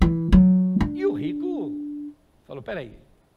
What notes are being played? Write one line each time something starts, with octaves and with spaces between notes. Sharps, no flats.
E3
F#3
D4